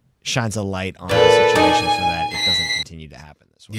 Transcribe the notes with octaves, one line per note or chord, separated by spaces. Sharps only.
A#2 A4 B4 D5
D#4 D5 G#5
B6 C7